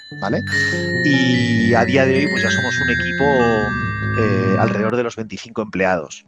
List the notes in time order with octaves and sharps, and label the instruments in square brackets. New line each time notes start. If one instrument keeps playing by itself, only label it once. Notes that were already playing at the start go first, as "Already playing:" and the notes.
Already playing: [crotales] A6
[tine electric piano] D3
G2
[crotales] A6
[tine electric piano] C#3 [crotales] A#6
[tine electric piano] F3
B2
C#4
[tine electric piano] A1 [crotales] B6
[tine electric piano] G2
F#3
F#3
[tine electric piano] G#3 [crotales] C7
[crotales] A#6
[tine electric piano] G2 [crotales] G#6
[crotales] G6
[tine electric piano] B2
E2
F3
D#2
[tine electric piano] B2 [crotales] D6
[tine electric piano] C#2
G#1
G#1
[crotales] D6
[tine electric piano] A#2 [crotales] C#6
[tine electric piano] G3
G3